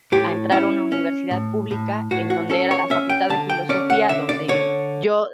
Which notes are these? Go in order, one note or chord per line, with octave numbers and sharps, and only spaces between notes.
A2 G4
C#4 E4
C#4
A2
A2
A2 F#4
F#4
C#4 A4
C#5
C#4 E5
G5
D3 A5
G5
C#4 D5
F#5
D3 E5
D5
D3 C#5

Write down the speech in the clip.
A entrar a una universidad pública en donde era la Facultad de Filosofía, donde yo,